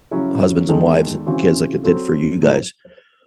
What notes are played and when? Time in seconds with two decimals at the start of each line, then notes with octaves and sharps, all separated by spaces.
0.11 C#3 F#3 C#4 E4
0.69 E2 D#3 G#3 D#4 A4
1.26 C#3 E3 C4 F#4
1.83 F#3 C4 F#4 A4
2.41 A2 F#3 A3 D#4 A4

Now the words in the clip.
husbands and wives and kids like it did for you guys.